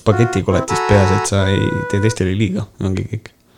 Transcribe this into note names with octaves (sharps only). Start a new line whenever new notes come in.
F4 F#4
C4 E4
F#4 A4 G#5 A#5 B5 E6
B4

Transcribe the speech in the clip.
spagetikoletist, peaasi, et sa ei tee teistele liiga, ongi kõik.